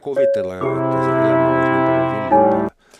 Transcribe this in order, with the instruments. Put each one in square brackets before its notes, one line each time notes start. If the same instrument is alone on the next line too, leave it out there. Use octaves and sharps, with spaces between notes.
[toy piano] C#5
[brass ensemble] C3 E4 [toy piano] G4 G#4 D6
[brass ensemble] A2 G3 [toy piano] D#4 C#5 G#5